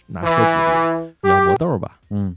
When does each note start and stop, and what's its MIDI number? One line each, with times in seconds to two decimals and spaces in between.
0.24 1.04 52
1.24 1.54 67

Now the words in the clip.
拿奢举例，你要磨豆吧，嗯。